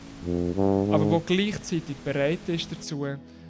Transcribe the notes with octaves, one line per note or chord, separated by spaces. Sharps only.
F2
G2
G#2